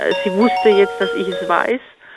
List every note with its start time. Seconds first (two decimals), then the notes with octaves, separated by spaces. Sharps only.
0.11 C#5 A#5
0.41 F#5
0.57 A#5
0.72 A#4
1.02 A#4
1.32 C#5